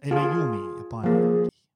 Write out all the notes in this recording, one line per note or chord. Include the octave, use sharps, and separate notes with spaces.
F4 G#4
F3 A#3 G#4